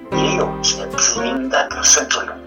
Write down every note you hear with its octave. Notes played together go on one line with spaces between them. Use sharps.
D#3 G3 C4
C#4
A#3 F#4 C#5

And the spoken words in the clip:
也有一些滋阴的补肾作用。